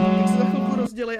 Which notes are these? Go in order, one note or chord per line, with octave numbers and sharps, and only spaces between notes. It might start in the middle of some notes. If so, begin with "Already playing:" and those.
Already playing: F#3 G#3
G#3 A#3